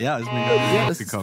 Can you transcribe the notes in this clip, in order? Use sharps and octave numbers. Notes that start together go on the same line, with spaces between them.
B2 G#3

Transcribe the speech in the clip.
Ja, ist mir gerade in den Ja, Kopf das ist gekommen.